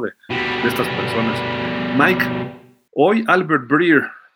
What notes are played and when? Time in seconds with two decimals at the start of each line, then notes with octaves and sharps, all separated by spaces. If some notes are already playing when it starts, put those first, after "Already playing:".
0.30 B2 G3